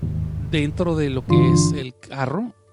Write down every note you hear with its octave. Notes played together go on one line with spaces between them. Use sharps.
D#2 G#2
G2 D3 E3 D4 F4 C6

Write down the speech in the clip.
dentro de lo que es el carro